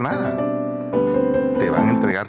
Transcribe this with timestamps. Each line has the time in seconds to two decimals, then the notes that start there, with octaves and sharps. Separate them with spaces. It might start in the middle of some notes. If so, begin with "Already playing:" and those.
0.11 B2 G3 C4 D5
0.25 E5
0.38 D4 D5
0.92 D2 D3 G3 B3 B4
1.14 C4 C5
1.34 C4 C5
1.55 B3 B4
1.75 A2 E3 A3 C4 A4